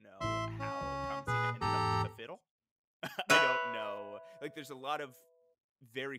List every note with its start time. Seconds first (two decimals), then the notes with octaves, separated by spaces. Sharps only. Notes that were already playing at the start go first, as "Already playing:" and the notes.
0.21 A1 E4 E5 C6
0.59 C#4
0.81 C#2
1.03 C#3
1.27 A#2 G#4 B4
1.61 E2 G#2 G4 A4 A#5
3.30 B4 C#5 E5